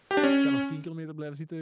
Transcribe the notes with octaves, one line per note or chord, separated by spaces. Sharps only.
G4
D4
C#4